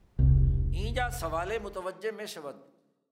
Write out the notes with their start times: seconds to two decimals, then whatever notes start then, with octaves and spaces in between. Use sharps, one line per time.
0.19 E1 C2